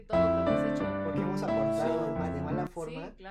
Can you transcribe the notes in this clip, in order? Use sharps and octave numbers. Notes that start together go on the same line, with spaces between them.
F2 E4 E5
D3 A3 C4 D4 D5
G2 D4 D5
D3 G3
A2 E4 E5
E3 A#3
F2
D3 A3